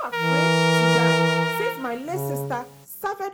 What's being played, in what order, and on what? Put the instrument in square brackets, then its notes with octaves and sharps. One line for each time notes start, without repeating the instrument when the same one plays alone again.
[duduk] E3 [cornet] A#4
[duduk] C#3